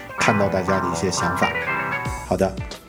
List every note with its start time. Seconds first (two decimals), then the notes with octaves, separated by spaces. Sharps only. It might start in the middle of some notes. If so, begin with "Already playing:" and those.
0.09 C5
0.18 C3 E3 G3
0.26 B4
0.43 E2
0.68 C3 E3 G3
0.92 E2
1.17 C3 E3 G3
1.42 E2 A#4
1.55 B4
1.62 C#5
1.67 C3 E3 G3 C5
1.79 C#5
1.92 B2 C#5